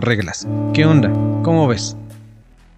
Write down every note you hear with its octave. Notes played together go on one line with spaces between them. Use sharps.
A2 D4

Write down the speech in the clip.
reglas. ¿Qué onda? ¿Cómo ves?